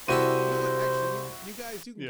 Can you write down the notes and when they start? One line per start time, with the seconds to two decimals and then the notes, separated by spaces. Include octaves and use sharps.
0.08 C2 E4 F#4 G4 A4 C5 D#7